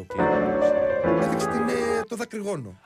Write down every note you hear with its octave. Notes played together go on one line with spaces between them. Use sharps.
B4
D3 F#3 A3 D4 F#4 C5
D5
C#5
D5
C#5
C5
E3 A3 C#4 F4 B4
G4
G4
G#4
G4
G#4
G4
G#4
G4
G#4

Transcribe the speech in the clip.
Τι εννοούμε ιστορία; Πέταξε την, ε, το δακρυγόνο.